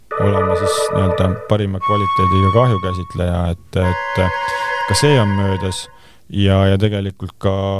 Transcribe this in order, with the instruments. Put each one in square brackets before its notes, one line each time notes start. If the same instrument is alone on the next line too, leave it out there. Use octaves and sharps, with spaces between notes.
[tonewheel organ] A4 B4 D5 D#5
[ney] C#6
[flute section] B4 C#5 A#5 C6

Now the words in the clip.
oleme siis nii-öelda parima kvaliteediga kahjukäsitleja, et, et ka see on möödas ja, ja tegelikult ka